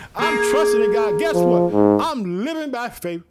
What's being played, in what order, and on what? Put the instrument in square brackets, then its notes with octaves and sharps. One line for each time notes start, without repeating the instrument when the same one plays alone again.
[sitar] A#3 G#4
[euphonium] F3
G#2